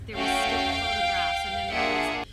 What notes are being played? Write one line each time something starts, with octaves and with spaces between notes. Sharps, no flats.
A3 C#4 F#4 F5 G5
A#3 D4 F4 G#4 E5 F#5